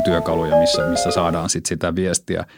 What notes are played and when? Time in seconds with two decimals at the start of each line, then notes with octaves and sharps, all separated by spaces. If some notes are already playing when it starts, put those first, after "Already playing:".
Already playing: E5
0.10 A4
0.31 A4
0.52 D5 G#5
0.74 G#4
0.80 C5
0.95 F5
1.09 A4
1.15 G#4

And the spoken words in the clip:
työkaluja, missä, missä saadaan sitten sitä viestiä.